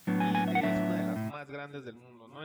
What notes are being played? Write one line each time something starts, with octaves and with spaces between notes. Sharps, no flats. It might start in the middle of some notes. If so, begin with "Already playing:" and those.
A2 F#3 B3 D4
G#5
G#5
E5
F#5
A2 F#3 B3 D4 E5
A2